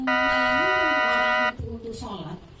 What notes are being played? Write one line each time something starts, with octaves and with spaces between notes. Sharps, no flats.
D#5 F#5 B5 F6